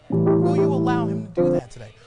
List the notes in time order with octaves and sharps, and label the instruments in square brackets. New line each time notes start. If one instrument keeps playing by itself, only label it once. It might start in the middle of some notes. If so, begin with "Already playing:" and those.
[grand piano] A2 E3 G3
E4 G4
F4
E4 G4
E4
D3 F3 C4 F4